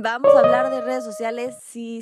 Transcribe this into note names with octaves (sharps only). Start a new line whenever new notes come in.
C#5 D5
D#5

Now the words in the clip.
vamos a hablar de redes sociales, sí,